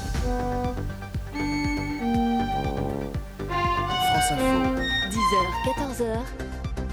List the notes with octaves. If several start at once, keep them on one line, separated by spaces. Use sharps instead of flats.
B3
D4 C#7
A#3 G5
C#2
F4
F#5
C4
A#6
C6
A#5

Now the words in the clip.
France Info. 10h, 14h.